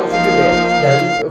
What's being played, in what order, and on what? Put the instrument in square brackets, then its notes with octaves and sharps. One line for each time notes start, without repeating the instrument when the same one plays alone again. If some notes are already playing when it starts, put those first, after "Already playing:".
Already playing: [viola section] F3 A#3 D#4
[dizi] F5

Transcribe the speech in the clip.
um feedback. E aí eu